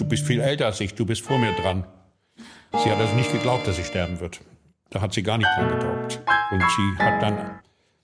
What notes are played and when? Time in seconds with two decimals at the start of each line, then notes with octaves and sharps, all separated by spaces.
0.02 D3
1.28 A4
2.74 D3 D#3 A#3 D5 F5 G#5
5.43 F#5 A5 F#6 G6 F#7
5.59 B2 A3
6.27 G#5 C6 E6 G6 G#6
6.60 B5 C#6 E6 G#6 C7
6.99 F#1 G#3 G#5 A6 B6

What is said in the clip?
Du bist viel älter als ich, du bist vor mir dran. Sie hat also nicht geglaubt, dass sie sterben wird. Da hat sie gar nicht dran getaubt. Und sie hat dann